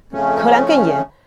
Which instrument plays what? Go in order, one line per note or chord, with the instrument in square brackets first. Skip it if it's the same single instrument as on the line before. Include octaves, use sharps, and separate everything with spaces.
[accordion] F2 C#3 A3 C#4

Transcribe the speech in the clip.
荷兰更严。